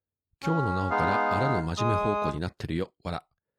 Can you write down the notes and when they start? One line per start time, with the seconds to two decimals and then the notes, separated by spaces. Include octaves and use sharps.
0.43 C#4
0.90 G#3 B3 D#4 F5
1.77 G#3 D#6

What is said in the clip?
今日のなおからあらぬ真面目方向になってるよ、わら。